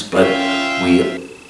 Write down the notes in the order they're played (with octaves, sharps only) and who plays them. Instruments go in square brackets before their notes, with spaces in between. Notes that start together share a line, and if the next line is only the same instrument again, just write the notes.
[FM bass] C#4 [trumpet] F4 [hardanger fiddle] E5 G5